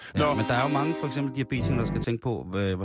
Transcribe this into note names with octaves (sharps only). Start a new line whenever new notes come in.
C4 D#4 G4
G1 E3 G3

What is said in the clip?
ja, Nå, men der er jo mange, for eksempel diabetikere, der skal tænke på, hvor